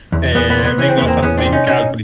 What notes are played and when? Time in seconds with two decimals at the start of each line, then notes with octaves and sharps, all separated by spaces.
0.12 E2
0.35 E2 B3
0.50 B3
0.57 C3
0.65 B3
0.78 E3 C#4
0.88 C4
0.98 E2 B3
1.07 A#3 C4
1.22 E2 B3 C#4
1.38 C4 D4
1.45 C3
1.52 C#4 D#4
1.66 B2 C#4 D#4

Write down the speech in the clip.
eh, vengono fatti dei calcoli